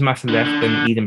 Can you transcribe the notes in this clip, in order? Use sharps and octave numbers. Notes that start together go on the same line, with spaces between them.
D3
D3
D3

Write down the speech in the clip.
Mata left, then Eden